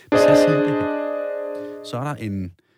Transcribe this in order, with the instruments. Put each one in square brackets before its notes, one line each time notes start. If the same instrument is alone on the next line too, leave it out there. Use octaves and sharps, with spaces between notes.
[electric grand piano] D4 G#4 C5 D5 D#5